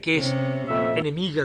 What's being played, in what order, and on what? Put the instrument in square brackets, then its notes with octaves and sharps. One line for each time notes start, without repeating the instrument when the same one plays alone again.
[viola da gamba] C3 B3 C#4
[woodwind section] F2 E5 [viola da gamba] A#2 A3